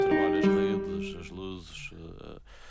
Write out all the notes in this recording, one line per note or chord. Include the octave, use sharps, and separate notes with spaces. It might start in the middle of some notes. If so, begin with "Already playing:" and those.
Already playing: G4
D#4
G3